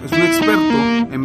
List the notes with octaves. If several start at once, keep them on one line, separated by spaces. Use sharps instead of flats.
E4
D#4
A#3